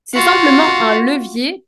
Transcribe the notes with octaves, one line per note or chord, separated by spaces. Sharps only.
F4 F#4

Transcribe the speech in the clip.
C'est simplement un levier